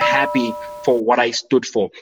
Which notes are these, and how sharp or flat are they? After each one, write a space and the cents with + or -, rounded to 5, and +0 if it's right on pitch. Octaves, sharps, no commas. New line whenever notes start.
D5 +20 B5 -25 E6 -15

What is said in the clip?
happy for what I stood for.